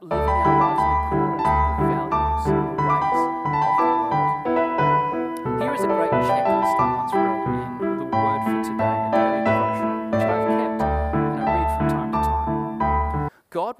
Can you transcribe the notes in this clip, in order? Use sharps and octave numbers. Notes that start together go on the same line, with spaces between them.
D2 A4 D5
G5 B5
D3 G3 E4 G5 B5
A5 D6
D2 G5 B5
D3 G3 E4
A5
D2 G5 B5
D3 G3 E4
D2 A5 D6
D3 G3 E4
D3 B5
D6
G5 B5
B3 E4
D3 B5
A5
G5 B5
B3 E4 A5 D6
D3 G5 B5
B3 E4
B4 E5
D3 B4
B3 E4
B2 A4
D5
B4
G3 E4
A4 D5
B2 B4 E5
D5 G5
G3 E4 E5 A5
G5 B5
B2 A5 D6
G3 E4 G5 B5
B2
G3 E4
A2 G5 B5
A3 E4
A2 E5 A5
A3 E4 D5 G5
A2 B4 E5
A3 E4
A2 D5
E5
A4 D5
A3 E4
D2 D5 G5
D3 A3 E4
G5
D2 E5 A5
D3 A3 E4
D2 A5 D6
D3 A3 E4
D2 G5 B5
D3